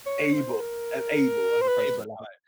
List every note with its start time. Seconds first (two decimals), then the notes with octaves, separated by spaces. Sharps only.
0.06 C#5
0.33 C5
0.60 A#4
1.61 C5
1.68 B4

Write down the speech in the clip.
able able as opposed Able, to alive,